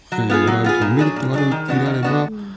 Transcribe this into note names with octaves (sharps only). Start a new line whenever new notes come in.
F#3
B3 F4 G#4
F#3
B3 F4 G#4
A#2
F#3 D4 G#4
A#2
F#3 D4 G#4
D#3
G#3 B3 D4 F#4
D#3
G#3 B3 D4 F#4